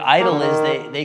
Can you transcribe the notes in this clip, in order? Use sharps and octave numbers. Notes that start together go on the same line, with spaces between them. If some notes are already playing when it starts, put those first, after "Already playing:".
A#3
D3
D#3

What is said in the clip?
idol is they they